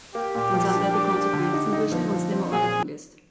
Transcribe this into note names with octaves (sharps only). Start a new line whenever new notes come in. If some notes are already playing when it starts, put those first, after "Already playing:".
A#3 G4
A#2
F3
D4
D4
D4
D3
D#4
D#4
F3
F3
C4
A#2 G#4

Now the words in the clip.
dann sind da die Konsequenzen wurscht, Ja. wenn du nicht mehr arbeiten gehst.